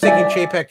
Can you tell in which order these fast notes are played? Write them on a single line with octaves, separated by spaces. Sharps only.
D5 E5 G#5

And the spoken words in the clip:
thinking JPEG